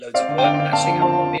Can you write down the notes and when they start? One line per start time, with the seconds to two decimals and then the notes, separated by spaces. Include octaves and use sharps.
0.14 C4 D5 F5
0.29 D3
0.38 G5
0.43 D3 D5 F5
0.58 D3
0.73 D3 F5 A5
0.87 F3
1.02 C4 F5 A5
1.17 C4